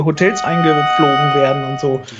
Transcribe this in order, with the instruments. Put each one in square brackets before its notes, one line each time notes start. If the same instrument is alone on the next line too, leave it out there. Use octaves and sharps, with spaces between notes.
[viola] D#5 F#5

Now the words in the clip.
Hotels eingeflogen werden und so.